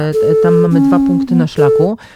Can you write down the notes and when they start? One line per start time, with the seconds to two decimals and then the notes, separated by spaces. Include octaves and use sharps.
0.13 A4
0.71 C#4
1.28 B3
1.58 A4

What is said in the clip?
jakby, e, tam mamy dwa punkty na szlaku